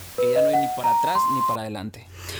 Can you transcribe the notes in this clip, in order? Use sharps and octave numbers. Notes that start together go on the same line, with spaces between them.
B4
D#5
F#5
A#5
C6
C6